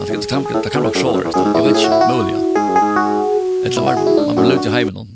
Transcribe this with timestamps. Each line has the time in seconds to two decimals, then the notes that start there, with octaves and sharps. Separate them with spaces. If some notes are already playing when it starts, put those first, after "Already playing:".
Already playing: G#4
0.09 A2
0.13 G#2
0.33 F#2
0.46 G#4
0.54 A2 A4
0.74 B2
0.84 A2
0.95 F#2
1.05 E2
1.14 F#2
1.24 E2
1.34 F#2 G#4
1.44 G#2
1.54 E2 E4
1.65 G#2
1.74 A2 G#4
1.84 F#4
1.92 E4
2.01 F#4
2.55 G#2 G#4
2.68 F#2
2.76 G#4
2.81 G#2
2.96 F#4
3.77 E4
3.87 F#4
3.97 G#4
4.07 E4
4.17 G#2 D4
4.37 F#2 F#4
4.57 F#4